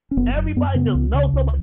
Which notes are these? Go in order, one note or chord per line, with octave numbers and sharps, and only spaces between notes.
C#4
F#1 B3
F#2
F#2 B3
C#3 B3
C#2
C#3
C#2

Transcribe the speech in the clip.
everybody just knows so much.